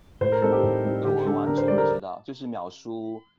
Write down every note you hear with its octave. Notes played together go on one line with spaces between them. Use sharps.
A2 C5
A#4
G3 C4 D#4 A4
G4
A2
G3 C4 D#4
D3 G4
G3 D4 A4
D3 A#4
C5
G3 D4 D5
A#4